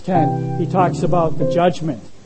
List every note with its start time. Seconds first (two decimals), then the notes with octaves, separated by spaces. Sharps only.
0.14 C2 C3 E3 G5
0.78 D2 C3 E3
1.41 C3 E3 C5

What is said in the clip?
10, he talks about the judgment.